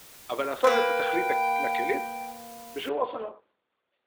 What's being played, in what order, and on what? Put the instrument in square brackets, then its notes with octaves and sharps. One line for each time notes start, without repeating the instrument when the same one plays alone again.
[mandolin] A#3 B4 [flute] G5